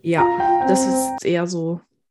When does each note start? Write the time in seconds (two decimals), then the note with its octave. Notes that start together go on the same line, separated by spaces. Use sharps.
0.18 F4 A#5
0.40 G5
0.61 C4 G5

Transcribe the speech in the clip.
ja, das ist jetzt eher so.